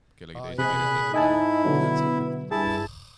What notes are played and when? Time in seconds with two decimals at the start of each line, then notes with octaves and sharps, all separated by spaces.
0.58 C3 G#4 B5 F#6
1.14 D#4 E4 D#5 G#5 A5
1.65 B2 D3 F#3 B3
2.51 G2 E4 G#4 A5